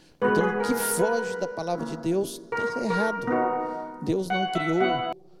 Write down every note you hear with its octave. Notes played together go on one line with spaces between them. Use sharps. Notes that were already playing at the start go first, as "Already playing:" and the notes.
G#3 B3 F#4 B4
G#4
A#4
A#4
B4
A#3 C#4 E4
A#4
A#4
B3 D#4 F#4
F#5
E5
B3 E4 F#5